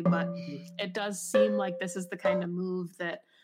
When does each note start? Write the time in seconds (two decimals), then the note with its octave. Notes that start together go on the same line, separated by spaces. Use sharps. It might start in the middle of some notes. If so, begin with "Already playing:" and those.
0.06 F3
1.35 C5
2.25 D5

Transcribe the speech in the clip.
But mm-hmm. it does seem like this is the kind of move that